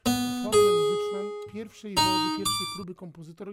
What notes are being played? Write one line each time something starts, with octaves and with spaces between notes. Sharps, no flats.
B3
G#4
D#4
D6